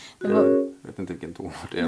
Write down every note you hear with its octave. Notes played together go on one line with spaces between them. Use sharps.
C#4 F#4 G#4 A#4 C#5